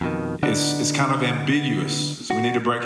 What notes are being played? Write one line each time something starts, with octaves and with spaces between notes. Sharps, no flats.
F2 B2 D#3
D3 B3 D4 D#4
F#4